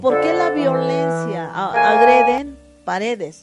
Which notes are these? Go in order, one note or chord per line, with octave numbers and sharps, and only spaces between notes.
F2 D3 A4
E3
D#2 A3 A#3 G#5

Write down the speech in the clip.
¿Por qué la violencia? A- agreden paredes.